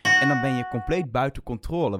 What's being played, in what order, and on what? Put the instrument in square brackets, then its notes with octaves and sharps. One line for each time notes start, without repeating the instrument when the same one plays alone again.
[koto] F#4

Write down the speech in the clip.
En dan ben je compleet buiten controle.